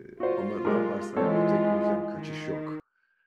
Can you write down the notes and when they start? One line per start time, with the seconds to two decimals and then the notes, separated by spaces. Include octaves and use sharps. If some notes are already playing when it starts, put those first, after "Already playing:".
0.20 F4 F#4 C5
0.65 G#3 G4 A#4
1.16 E3 G#3 C4 F4 A4 C#5
2.15 D#3